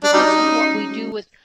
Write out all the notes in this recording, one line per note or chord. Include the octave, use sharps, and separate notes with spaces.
D4
G3 D#4 F#4
C#4
G#3